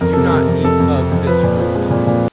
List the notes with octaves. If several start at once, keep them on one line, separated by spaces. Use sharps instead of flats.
F2 A#4
C3 A4
A#4
C3
F2
F2 A4
F2
C3
F2
F3 B4
A#2
F3
G#3
A#2
A#2